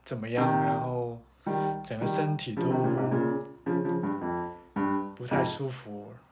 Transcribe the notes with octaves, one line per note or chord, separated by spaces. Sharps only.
C3 D#3
D#3 G3
D#3 G3
C#3 F3
C3 D#3
A#2 C#3
G#2 C3
A#2 C#3
C#3 F3
C#3 F3
G2
F2
G2
F2 G#2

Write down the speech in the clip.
怎么样，然后整个身体都不太舒服，